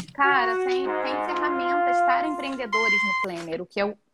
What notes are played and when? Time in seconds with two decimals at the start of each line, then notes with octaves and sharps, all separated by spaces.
0.24 F#4
0.84 G#2
1.27 F4
2.73 C6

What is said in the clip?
Cara, tem, tem ferramentas para empreendedores no Planner, o que é